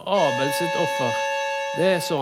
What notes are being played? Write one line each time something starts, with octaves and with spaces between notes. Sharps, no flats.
C#5 A5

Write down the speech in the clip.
Abel sitt offer. Det så